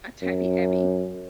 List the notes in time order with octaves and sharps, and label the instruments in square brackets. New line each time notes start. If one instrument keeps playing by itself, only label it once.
[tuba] F#2